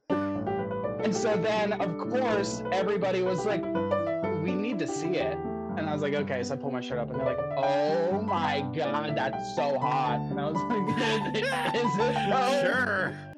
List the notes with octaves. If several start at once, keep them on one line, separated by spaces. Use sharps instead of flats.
G2 D4
A1
G4
G3 B4
B4
B1 D5
A4
A2
G4
B1 A4
G3
D4
A2
B1 B4
A3
B4
B1 A4
B2
B1 B4
G4
G3 E4
E4
G2 B4
D5
E3
E5
G2 A4
B3 D4
D4 E4
G4
D3
E4
E2 G4
A3
G2
G3
G2
B3
B3
D2
E1 B4
E5
D5
D3 D5
E5
D4 G5
G3
G2
B5
B3
G5
D4
A2 D5
B1 E5
G3 G5
B3 A5
D3 B5
D2 A5
G3
D4 B5
B5
D3
B5
D2 A5
B5
A5
B3
B3 G5
A5
D3
B5
D2 A5
G5
G3
G5
B3
G2
G1